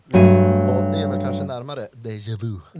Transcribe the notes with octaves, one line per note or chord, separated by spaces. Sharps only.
G2 F#3 A3 G#5